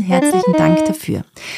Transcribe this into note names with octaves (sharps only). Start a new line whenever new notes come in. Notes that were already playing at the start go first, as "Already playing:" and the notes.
C4
D4
F#4
B4
D#4